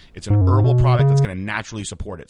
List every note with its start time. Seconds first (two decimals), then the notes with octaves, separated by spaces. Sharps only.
0.30 G#2
0.41 F#2
0.53 G#2
0.64 B2
0.99 C#3